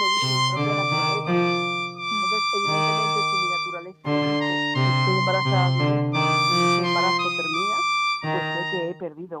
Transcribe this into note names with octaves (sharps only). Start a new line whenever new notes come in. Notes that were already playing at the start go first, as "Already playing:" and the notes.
Already playing: C6
C3
D3 D6
D#3
F3 D6
D6
D#3
D3 C6
A#5
C3 C6
C3
D3
D#3 D6
F3
C6
D#6
D6
D#3 A#5